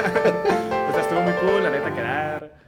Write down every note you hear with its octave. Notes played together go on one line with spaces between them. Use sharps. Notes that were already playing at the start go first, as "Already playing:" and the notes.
Already playing: G2 F3 A4 D5
A4 D5
G4
A2 F3 F4 A4
G4 C5
A4 D5
F5
D5
C5
A4 D5
G2 D3 F3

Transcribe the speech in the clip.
o sea, estuvo muy cool, la neta, quedar.